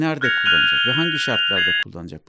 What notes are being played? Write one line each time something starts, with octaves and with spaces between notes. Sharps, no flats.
F6 F#6 G#6 A#6 C#7 F7
F6 F#6 G#6 D#7 F7 G7
F6 G7
F7
F6 G#6 A#6 C7 F7 F#7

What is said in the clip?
nerede kullanacak ve hangi şartlarda kullanacak?